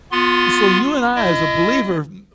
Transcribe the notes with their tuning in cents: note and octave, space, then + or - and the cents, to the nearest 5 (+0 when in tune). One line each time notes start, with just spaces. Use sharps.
B3 +0 F4 +30 C6 +0
E4 +40 D#5 +0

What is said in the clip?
And so, you and I, as a believer,